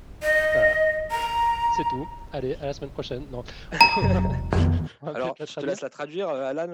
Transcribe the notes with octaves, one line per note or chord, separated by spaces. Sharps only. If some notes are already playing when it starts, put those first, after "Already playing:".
D#5
A#5
A#5
F#1 F#2 C3
E1
F2 D#3 B3